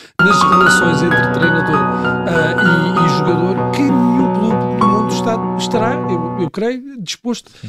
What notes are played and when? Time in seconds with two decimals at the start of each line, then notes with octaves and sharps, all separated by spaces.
0.19 F#3 F6
0.30 D#6
0.41 C#6
0.51 F#3 D#6
0.61 F6
0.66 F#6
0.81 B2
1.11 B2 G#6
1.42 F#3 F#6
1.73 F#3 D#6
2.04 B2 F6
2.35 B2 F#6
2.58 F#6
2.66 F#3 F6
2.96 F#3 D#6
3.27 B2
3.57 B2
3.89 F#3
4.19 F#3
4.50 B2
4.80 B2 C#6
5.11 F#3
5.43 F#3
5.73 B2
6.04 B2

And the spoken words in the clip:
nas relações entre treinador uh, e, e, jogador que nenhum clube do mundo está, estará, eu, eu creio, disposto